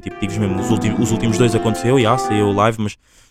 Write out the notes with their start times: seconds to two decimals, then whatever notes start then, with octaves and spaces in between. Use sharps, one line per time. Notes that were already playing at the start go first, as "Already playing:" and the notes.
Already playing: F4
0.11 G4
0.22 E3
0.34 F3 E4
0.42 A#2
0.46 B2
0.57 A2 B3
0.70 G2
0.81 F#2 E4
0.94 G2
1.05 F#2 A3
1.29 F4
1.53 C4
1.76 F4
2.00 G4
2.24 B3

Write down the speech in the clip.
Tipo, digo mesmo, os, ulti os últimos dois aconteceu, já, saiu live, mas